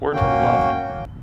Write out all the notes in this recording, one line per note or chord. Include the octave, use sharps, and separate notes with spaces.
A#3 C#4 F#4 G5
A#3 C#4 F#4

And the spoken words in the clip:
We're to love him.